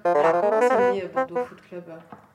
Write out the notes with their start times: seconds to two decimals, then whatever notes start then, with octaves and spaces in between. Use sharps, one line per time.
0.05 F3
0.14 D3
0.23 E3
0.33 F3
0.42 G#3
0.51 A3
0.61 B3
0.70 C4
0.75 A3
0.79 B3
1.16 C4
1.35 B3